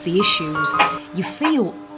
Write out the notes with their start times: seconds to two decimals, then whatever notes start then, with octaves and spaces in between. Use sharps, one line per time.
0.20 C6 D#6
0.55 C#6 F6
0.73 C6 D#6